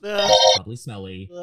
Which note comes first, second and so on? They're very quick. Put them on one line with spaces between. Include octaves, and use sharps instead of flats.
D#5 A#5 F#5 C5 F5